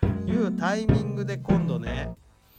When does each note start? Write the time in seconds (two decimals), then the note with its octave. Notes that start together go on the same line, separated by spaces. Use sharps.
0.02 F#2 G#3
0.27 F#3 G#3 A3 B3
0.89 C3 D#3 G3 A3
1.49 F1 E3 G3 G#3
1.86 A#1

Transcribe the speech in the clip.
いうタイミングで今度ね